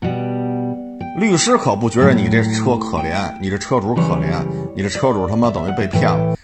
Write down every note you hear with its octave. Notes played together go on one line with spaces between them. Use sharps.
B2 G3 F#5
G5
A2 F#3 A3 G5
G5
F#2 C#3 E3 G3 C#5
D5
E5
E5
F#5
E5
A2 E3 A3 G5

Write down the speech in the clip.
律师可不觉得你这车可怜，你这车主可怜，你这车主他妈等于被骗了。